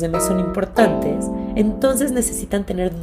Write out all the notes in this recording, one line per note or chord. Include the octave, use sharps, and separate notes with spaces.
F#3 E4 A#4 D#5 E5
G3 A3 C4 E4 A4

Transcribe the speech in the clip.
demás son importantes, entonces necesitan tener